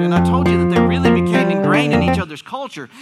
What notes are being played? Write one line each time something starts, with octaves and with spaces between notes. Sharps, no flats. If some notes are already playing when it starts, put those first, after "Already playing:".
Already playing: F3
F2
F3
F2 A#3
F3 A#3
G3 C4
D3
D4
F2 A#3
C4